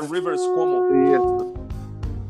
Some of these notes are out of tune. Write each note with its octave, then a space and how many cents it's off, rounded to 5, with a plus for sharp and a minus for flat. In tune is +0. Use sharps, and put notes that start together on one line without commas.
F#4 -30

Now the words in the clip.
né? Rivers como. Isso.